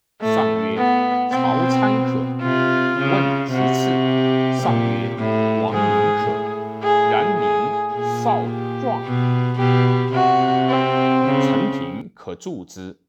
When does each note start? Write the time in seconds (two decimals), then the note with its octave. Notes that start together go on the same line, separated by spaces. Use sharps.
0.22 A2 A3
0.77 B3
1.32 B2 C4
2.41 C3 F4
2.98 C#3
3.52 C3 F#4
4.07 G4
4.62 A#2
5.18 A2
5.73 G#2 G#4
6.28 A2
6.83 G#4
7.38 G#4
7.93 A#2 G#4
8.48 G4
9.03 B2
9.58 B2 G4
10.14 C3 F#4
10.69 C4
11.24 C#3